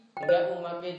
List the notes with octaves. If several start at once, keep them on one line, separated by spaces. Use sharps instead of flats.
G5
D#5
C5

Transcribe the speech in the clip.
enggak memakai